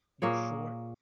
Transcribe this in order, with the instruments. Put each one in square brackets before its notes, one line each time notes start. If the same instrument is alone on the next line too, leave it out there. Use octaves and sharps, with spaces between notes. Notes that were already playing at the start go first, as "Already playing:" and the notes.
[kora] A#2 A#3 G#4 C#5